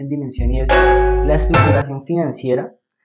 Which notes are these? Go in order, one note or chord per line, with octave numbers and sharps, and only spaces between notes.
G#1
F#4 C#5 G#5
G2 C4 A4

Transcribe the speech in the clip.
en dimensión y es la estructuración financiera,